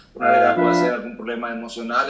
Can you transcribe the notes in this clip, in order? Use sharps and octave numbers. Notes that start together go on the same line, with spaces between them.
A2 F5
F3 D4 F4 B4 E5 F5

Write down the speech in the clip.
una realidad puede ser algún problema emocional.